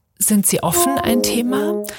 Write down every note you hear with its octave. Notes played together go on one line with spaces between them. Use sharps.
F4
G#2
G#3